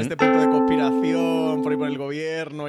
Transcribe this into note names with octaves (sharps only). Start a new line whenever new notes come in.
C4 A4 A5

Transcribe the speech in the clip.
este punto de conspiración por ahí por el gobierno